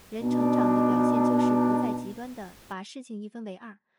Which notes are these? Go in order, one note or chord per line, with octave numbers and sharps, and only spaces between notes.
B2 D4 D#4